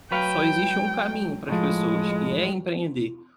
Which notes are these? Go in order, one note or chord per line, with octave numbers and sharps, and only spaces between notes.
F#3 B4 F5 G5
A2 F3 G#3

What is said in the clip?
só existe um caminho para as pessoas e é empreender